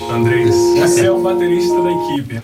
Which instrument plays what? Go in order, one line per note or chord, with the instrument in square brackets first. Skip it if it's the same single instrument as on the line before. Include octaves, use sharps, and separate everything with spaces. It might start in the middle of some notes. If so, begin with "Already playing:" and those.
Already playing: [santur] F3 A#3 F4 G#4
F3 A#3 F4 G#4
F3 A#3 F4 G#4
G#3 D#4 A#4 D#5